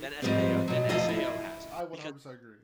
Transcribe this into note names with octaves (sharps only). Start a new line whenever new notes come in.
G#2 C#3 F3 G3 B3 C4
B2 F#3
D2 F3 D5 D#5 F5
E4